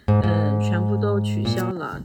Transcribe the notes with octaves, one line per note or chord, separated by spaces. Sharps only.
G#2
G#2
A#2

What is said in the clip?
嗯，全部都取消了？